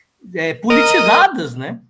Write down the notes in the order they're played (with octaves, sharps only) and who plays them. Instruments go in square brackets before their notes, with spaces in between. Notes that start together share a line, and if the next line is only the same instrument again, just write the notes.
[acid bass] A#4 [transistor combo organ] D#5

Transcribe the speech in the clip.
é, politizadas, né?